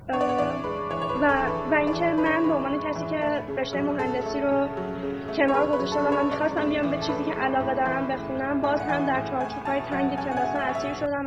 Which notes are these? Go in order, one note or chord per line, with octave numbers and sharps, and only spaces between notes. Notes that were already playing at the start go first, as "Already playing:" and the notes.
D4 C#5
D5
C#5
E3 D5
G#3 B4
E3 C#5
C#5
B4
D4
A4
E3
B4
G#3
D5
E3
D4 B4
C#5
E3 B4
G#3
E3
A3
C#3
F#3
C#3 A4
A3
C#3
F#3
C#3
A3
C#5
C#3 B4
B4
F#3
A4
C#3
C#5
G#3 D5
A2
E3
A4
A2 B4
G#3
A2
E3
A2
G#3
A2 G#5
F#5
E3 G#5
A2
A3 G#5
B2 A5
F#3 F#5
C#4 G#5
F#5
G#5
A3
E5
B2
E5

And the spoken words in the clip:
و و اینکه من به عنوان کسی که رشته مهندسی رو کنار گذاشتم و می‌خواستم بیام به چیزی که علاقه دارم بخونم باز هم در چارچوب های تنگ کلاس ها اسیر شدم.